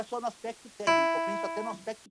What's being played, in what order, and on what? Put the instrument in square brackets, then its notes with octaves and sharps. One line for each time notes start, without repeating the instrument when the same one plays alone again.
[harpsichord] E4